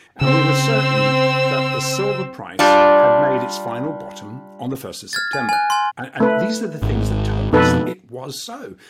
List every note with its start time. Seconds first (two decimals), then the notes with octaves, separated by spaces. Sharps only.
0.21 C#3 C4 C5 E6
2.59 G3 D4 F4
5.13 F6 G#6 A6
5.33 G#5
5.49 G#5 F#6
5.70 G#5 C6
6.20 A3 B4
6.82 G#1
7.53 F2 B2 D#4 A4 B4